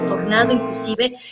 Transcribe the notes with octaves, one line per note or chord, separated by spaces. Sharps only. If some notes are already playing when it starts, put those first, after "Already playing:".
Already playing: C3 F3 A#3 D#4 A4
A#2 A3 C4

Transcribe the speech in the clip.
tornado inclusive,